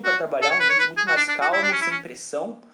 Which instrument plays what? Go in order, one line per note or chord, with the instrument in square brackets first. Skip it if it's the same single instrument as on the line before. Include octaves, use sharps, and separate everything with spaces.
[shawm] F#4
A4
C#5
B4
C#5
B4
G#4
F#4
D4
D4
F#4
E4
D4
C#4
E4
C#4